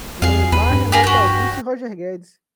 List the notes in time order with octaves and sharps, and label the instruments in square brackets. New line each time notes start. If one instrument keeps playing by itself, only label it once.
[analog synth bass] F2 [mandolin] G#4 F5
[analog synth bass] E2 [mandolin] B4
[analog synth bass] G2
[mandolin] G4 G#4 A#4
F#4 G4